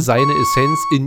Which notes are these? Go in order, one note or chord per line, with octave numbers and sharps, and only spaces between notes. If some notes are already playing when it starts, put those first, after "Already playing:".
C#6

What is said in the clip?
seine Essenz in